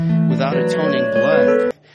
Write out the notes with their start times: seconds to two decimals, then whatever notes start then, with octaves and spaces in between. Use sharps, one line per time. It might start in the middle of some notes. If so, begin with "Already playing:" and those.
Already playing: E3
0.09 A3
0.31 D4
0.52 F#3 B4
0.73 A3
0.84 C#5
0.95 D4
1.16 G#3 C#5
1.32 B4
1.37 B3
1.48 A4